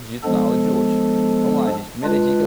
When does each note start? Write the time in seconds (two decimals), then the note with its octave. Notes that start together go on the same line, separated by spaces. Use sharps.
0.23 F3 G#3 B3 D4 A4
2.02 G#3 D4 F4 B4